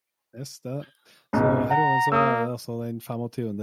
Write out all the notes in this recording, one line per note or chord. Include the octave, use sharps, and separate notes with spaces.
C#2 G#2 B2
F#5 A#5
A#3 D#6 E6